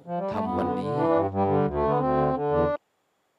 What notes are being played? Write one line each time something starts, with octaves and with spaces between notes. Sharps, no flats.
F3
G3
A3
F2 B3
D3
D3
E3 D4
G2 D4
G2 G3
D3 G3
D2
A3
D3
B3
D2 C4
D3
D3
E2 D4